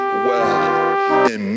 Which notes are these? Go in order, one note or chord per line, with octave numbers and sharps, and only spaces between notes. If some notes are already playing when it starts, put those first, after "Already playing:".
Already playing: G4
D#3 B3 F4
C3 G3 C4 D#4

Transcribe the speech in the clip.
well in